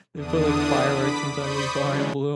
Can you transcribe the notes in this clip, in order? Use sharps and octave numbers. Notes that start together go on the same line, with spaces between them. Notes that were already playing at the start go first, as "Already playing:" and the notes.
E2 D3 D4 D#6
B5 D6 B6
C5 D5 B5 C#6 D#6 G6
C#3 E3 F#3 G#3 C#4 D4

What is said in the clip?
They put like fireworks inside of his car and blew